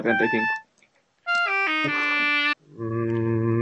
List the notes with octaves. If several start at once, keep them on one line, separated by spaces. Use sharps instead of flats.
G5
A5
A5
F5
G4
D#4
D4